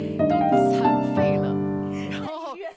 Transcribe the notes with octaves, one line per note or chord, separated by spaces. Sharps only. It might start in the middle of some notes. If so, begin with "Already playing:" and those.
Already playing: G2 D#3 A3 D4
G2 D#3 A3 D4 D#5
F5
G5
C3 G3 A#3 D4 F5
C3 G3 A#3 D4 A5
G2 D3 G3 D4 D5